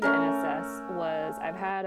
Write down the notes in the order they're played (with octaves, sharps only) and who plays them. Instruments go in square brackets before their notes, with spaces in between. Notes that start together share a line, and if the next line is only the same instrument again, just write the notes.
[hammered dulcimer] A3 C#4 A#4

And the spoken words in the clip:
to NSS was I've had